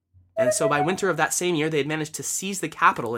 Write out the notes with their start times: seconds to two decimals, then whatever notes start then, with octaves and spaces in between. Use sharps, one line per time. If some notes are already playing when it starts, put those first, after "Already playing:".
0.37 E5
0.45 D#5
0.61 E5
0.78 F#5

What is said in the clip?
And so by winter of that same year, they had managed to seize the capital